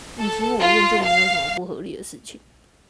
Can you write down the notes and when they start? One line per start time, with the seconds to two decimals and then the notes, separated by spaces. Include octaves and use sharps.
0.19 A4
0.60 F4
1.05 F5